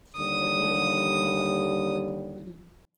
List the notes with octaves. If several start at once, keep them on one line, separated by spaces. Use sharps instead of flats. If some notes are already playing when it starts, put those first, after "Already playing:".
D#2 D3 G3 D#6